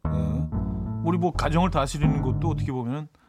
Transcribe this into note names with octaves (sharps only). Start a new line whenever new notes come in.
D#2
A1 F#2 A2
A2
F1
G#1 D#3 A3 C4
G1 G#2 D3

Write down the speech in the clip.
예. 우리 뭐 가정을 다스리는 것도 어떻게 보면